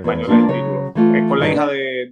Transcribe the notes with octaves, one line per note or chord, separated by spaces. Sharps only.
E2 B4
F3 A#3 B3 D4 F4
C#3 F#3 C#5
E3 A3 F4
G2 C3 D#3 F#3
D4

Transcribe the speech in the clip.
español es el título. Es con la hija de,